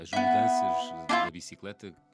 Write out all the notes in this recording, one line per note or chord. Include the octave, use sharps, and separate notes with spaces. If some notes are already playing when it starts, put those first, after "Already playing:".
B3 E4
D4 E4 F4